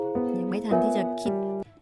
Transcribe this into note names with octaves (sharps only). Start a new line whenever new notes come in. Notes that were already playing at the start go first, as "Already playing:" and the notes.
Already playing: E4 G#4 C5 F5 A#5
B3
B3 F4 A#4 C#5 E5 G#5
G3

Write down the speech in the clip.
ยังไม่ทันที่จะคิด